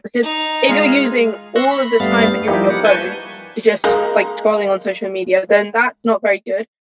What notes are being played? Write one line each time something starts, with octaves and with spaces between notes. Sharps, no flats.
D#4
G#3 F4 G#4
C6 C#6 E6 F#6 A#6
B5
G2 G3 A3 B3 F5 A6
F3 G3 A#3 D#4 E4 G4
F#5
B4 G#5 A5 C#6 G6
G#3 A#3 D#4